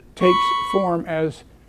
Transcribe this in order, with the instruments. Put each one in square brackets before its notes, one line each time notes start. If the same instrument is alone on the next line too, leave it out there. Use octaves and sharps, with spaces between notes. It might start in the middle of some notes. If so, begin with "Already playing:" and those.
[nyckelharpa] B5 C#6